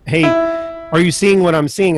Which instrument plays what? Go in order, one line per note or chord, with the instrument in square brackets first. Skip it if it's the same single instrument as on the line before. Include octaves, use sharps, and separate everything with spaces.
[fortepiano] E4